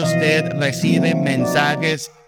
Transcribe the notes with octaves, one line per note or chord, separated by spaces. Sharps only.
B2 E3 F3 D#5 F5
C3 F3 F#3 A3 A#3 C4
D#4 F#4 D5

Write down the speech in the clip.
usted recibe mensajes